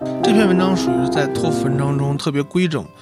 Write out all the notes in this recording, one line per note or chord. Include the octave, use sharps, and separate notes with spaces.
C3 D#4
F3 G4
F4
C2
C3 G#4
C2
F4
C2
C2 G4
A#2
F4
C2
F2
C#3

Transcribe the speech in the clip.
这篇文章属于是在托福文章中特别规整、